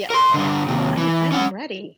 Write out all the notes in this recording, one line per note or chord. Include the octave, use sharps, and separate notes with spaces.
A#4 C6
G2 D3
D#2 C3
E3
C#4 F#5